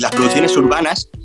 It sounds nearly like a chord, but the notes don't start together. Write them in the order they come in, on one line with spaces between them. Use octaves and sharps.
B3 F#4 F#3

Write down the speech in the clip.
las producciones urbanas,